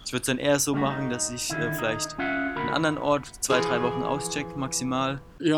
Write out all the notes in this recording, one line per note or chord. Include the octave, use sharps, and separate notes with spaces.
G3 A3 F#4
D#4
D3 D#3 E4
D#4
C#4 F4 E5 F#5
D2 F#4 A#4 B5
E3 F3 G#4